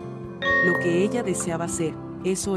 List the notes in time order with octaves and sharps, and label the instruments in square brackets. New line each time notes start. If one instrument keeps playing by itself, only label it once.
[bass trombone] F2 [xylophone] C#5 C#6 [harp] A#6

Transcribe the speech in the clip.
Lo que ella deseaba ser, eso